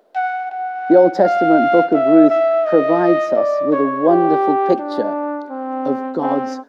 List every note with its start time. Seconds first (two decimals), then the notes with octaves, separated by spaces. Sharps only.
0.15 F#5
0.51 F#5
1.23 F5
1.94 E5
2.30 E5
2.65 D#5
3.36 D5
3.72 C#5
4.08 G4
4.79 D4
5.50 C4
6.22 C4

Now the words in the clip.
The Old Testament book of Ruth provides us with a wonderful picture of God's